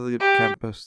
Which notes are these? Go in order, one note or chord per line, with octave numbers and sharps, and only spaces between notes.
G4